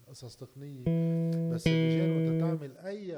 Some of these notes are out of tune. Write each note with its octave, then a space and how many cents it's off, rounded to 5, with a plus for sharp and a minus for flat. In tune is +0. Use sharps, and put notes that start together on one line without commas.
E3 +5
E3 -30